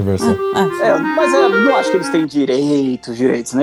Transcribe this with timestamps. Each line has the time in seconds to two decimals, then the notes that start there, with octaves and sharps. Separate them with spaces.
0.21 G4
0.38 G4
0.54 G4
0.70 F4
0.87 C#4
1.03 D#4
1.19 F4
1.36 G4
1.53 A#4
1.68 C5
1.86 D#4
2.02 C#4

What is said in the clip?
Universal. É, é. é mas é, não acho que eles têm direitos, direitos, né?